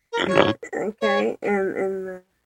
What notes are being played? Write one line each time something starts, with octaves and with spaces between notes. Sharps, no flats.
A#4
C#5
C#5